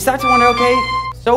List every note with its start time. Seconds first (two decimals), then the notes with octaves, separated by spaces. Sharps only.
0.21 D6
0.57 C6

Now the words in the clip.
start to wonder okay, so